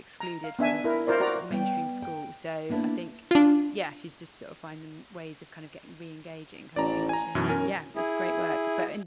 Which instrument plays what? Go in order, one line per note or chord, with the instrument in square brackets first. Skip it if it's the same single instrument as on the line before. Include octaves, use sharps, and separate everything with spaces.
[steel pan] A#5
F5
B3 D4 E5 G#5
E4 A#4
F4 A#4 C5 D5
F#4 D5 A#5
[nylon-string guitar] G3 B3 B4 C#5 G5
G5
A#3 B3 D4 E4
[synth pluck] D4 F4
[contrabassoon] A1 [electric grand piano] D5 A#5
[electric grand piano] G#5 A#5
[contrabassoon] B1 [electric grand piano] F#2 B2 E3
[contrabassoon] F#2 [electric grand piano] A#4 G#5
[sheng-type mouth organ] E4 G#4